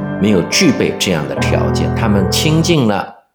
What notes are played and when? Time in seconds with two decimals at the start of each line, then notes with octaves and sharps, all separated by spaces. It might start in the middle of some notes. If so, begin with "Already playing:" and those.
Already playing: G1 G2 D3 C5 D5
0.52 D5
1.36 E1 E2 B2 C5
2.16 A4
2.21 B4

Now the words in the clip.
没有具备这样的条件。他们清净了，